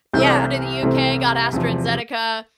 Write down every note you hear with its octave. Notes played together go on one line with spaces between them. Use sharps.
C2 C3 E3 A3 C4 G6
C2 C3 E3 A3 C4
E2 C3 F3